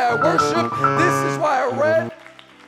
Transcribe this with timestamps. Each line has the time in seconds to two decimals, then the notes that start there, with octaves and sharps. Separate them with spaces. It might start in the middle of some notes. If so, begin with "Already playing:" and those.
0.10 D3 F6
0.21 E3 E6
0.38 D3 E6
0.54 A#2 D6
0.71 C#3 D6
0.84 E6
0.97 D6
1.09 D6
1.71 A#2
1.82 A2
1.94 A#2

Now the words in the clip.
I worship, this is why I read.